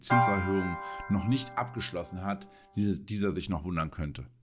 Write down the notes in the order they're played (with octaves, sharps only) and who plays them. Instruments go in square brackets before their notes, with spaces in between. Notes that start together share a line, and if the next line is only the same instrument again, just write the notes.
[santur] G3 F5 G5 C6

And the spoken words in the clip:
Zinserhöhung noch nicht abgeschlossen hat, diese, dieser sich noch wundern könnte.